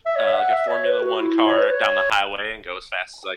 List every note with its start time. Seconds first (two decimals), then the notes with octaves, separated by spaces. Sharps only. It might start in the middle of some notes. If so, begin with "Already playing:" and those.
0.06 E5
0.16 C#5
0.27 E5
0.33 F#5
0.50 E5
0.68 C#5
0.85 B4
1.02 F#4
1.20 E4
1.47 C#5
1.58 B4
1.68 C#5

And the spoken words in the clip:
uh, like a Formula One car down the highway and go as fast as I